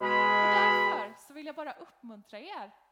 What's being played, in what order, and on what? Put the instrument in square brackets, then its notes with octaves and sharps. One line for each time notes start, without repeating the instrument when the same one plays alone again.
[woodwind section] B2 G#3 B5